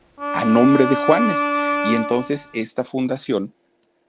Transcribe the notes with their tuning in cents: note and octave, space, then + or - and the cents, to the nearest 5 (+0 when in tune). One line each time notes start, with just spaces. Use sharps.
D4 -20